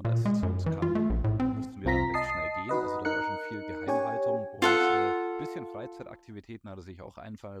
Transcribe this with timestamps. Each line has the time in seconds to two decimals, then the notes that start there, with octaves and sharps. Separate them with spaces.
0.05 A#2
0.25 G#3
0.43 F#2
0.66 E3
0.82 F4
0.95 A3
1.10 A#1
1.24 A2
1.40 C4
1.85 C2 C4 F4 A#5 A#6 B6
2.14 D#5 A5 D#6 C7
2.69 D#4 F#4 B4 D#5
3.05 D#4 A#4 F#6 C#7
3.87 C#4 G4 C#5 G#5
4.62 F4 A4 F#5